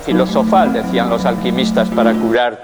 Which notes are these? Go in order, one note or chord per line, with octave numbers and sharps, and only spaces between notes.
F#3 D#4
A3
F#3
C4
F#3
A3
F#3
F#3
A3
F#3
A3 F4
D#4
C#4 F4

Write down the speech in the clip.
filosofal, decían los alquimistas, para curar